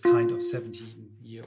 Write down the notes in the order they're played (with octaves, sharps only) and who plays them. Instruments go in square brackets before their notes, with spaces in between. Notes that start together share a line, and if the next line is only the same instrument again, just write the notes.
[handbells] F4